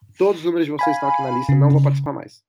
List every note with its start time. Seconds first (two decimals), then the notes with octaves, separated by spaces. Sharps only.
0.79 F5 G#5 B5
1.49 C#3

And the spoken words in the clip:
Todos os números de vocês estão aqui na lista, não vão participar mais.